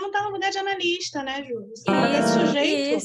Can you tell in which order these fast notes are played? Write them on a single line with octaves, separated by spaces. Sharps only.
G3 D#4 E3 A#3 A3